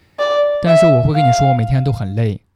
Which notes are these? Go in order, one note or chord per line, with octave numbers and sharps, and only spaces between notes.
D5
E5
F5